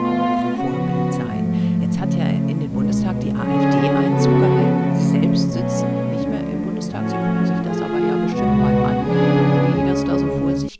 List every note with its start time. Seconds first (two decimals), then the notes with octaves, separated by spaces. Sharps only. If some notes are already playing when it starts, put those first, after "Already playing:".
Already playing: B2 A3 F4
0.58 C#3 F3 B3 F#4
1.29 G#2 F3 A3
1.99 C#3 F3 A3
2.70 C#2 B2 G#3
3.41 D3 F#3 C#4 G#4
4.12 C#3 F3 B3 F#4 A4
4.82 C#3 F3 A3
5.52 B2 F#3 A3 C#4
6.23 D2 D3 F3
6.93 A2 F3 A3 C#4 F#4
7.64 F3 A3 F4 G#4
8.35 C#2 B2 G#3 B3 F#4
9.06 C#3 F3 B3 D4 G#4
9.76 D2 C#3 G#3 C#4